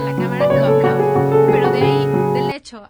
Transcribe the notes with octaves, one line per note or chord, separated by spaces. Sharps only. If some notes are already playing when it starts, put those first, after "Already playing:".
Already playing: C#3 B4
F#3
D5
C#3 C#5
A4
F#3 F#4
G#4
C#3 F#4
A4
F#3 G#4
F#4
C#3 G#4
F#3